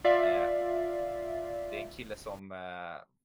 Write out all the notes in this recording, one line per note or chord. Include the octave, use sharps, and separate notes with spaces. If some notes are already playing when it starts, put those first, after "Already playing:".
F4 D5 E5 F5